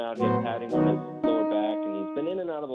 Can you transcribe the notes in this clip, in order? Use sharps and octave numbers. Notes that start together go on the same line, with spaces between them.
A2 F#3 B3 F#4 C5
D#3 F#3 B3 D#4 F#4
D#4